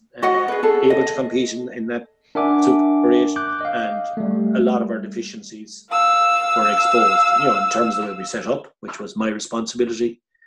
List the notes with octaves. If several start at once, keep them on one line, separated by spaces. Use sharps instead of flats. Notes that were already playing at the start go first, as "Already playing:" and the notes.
F#4 D#5 F#5
G#4 B4
G#4 A4
D#5
D4 A#4 E5 F#5 G#5 D6
D6 F#6 G6
D#5 F5
G3 A3
F5 E6